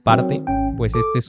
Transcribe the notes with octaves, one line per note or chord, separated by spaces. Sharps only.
D#3 F#3 C4
G#1 C#4 G5
A1
A4 D6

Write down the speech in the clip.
parte, pues este es